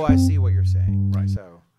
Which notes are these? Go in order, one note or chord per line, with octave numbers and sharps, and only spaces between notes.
F#2 C4
G2